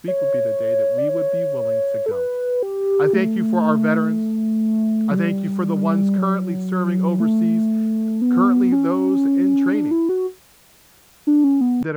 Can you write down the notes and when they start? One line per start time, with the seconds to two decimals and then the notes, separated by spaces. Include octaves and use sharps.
0.08 C#5
0.98 D5
1.09 C#5
2.06 A4
2.11 B4
2.63 G4
3.13 A3
5.11 F#3
5.17 G3
6.18 F#3
7.20 A3
8.22 B3
8.72 C#4
9.74 D4
9.91 E4
10.09 F#4
11.27 D4
11.44 C#4
11.61 B3